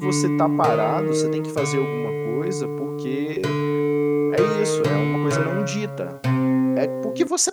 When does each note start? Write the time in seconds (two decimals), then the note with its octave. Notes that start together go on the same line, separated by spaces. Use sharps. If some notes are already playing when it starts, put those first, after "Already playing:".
Already playing: D3
0.64 D#3
1.57 D3
3.44 D3
4.38 D#3
4.84 D3
5.31 C#3
6.24 C3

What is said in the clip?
você tá parado, você tem que fazer alguma coisa, porque é isso, é uma coisa não dita. É porque você